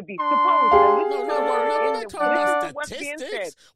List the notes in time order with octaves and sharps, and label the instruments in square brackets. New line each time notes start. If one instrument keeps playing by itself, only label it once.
[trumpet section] D4 C6
[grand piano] G4 G#4 F5
[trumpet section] A4 D5
D4 D5 F#5